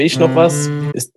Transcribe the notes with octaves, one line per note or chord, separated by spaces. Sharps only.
C3
D3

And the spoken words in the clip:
ich noch was? Ist